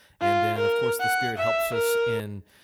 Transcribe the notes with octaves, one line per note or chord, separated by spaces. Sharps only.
F4
A#4
F#5
E5
A#4